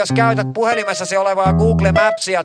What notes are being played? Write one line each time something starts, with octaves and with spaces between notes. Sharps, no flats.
C3
D#5
E2
E5